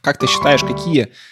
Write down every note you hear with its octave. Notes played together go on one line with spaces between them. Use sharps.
G3 D6
C#6
C6
D2 B5 C#6
G3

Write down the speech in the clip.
Как ты считаешь, какие